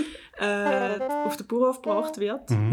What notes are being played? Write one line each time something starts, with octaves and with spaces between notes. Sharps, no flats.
D4
C4
B3
G#3
C4
D4
D#4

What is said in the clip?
äh, auf den Bauernhof gebracht wird. Mhm.